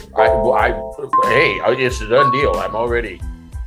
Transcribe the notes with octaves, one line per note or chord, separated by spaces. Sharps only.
A4 C5 E5 G5 A#5
C6
C#6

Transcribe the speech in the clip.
I, well, I, hey, uh, it's a done deal. I'm already.